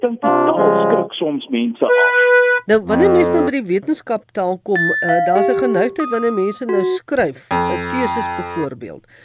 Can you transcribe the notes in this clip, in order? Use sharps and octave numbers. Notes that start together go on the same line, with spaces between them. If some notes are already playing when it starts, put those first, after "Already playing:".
C3 D4 F4
C#3 F3 G3 G#3
B4
F2
A6
F5
G4
D#6
F#4
F2